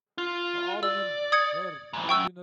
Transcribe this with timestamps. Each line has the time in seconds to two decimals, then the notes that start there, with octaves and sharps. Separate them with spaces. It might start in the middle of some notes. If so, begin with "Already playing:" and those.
0.18 F4
0.83 D5 E6
1.32 D#6 G#6 C#7
1.93 G#2 E3
2.09 F#2 G5 C#6 E6